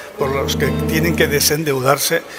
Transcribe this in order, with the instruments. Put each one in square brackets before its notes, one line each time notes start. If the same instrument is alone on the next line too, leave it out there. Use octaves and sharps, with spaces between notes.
[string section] E2 D#3 A3 G#4
C5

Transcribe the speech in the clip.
por los que tienen que desendeudarse,